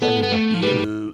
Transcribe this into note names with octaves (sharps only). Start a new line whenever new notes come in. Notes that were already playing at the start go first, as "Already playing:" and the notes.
B3 A4
B3
A3
F3
G3 B4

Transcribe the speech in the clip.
Pues. Y, el,